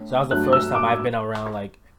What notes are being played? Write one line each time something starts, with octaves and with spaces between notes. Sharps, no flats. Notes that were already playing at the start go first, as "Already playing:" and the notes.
Already playing: A2 D4
G2 F#3 A3 F#6
E6
D6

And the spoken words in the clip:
So that was the first time I've been around like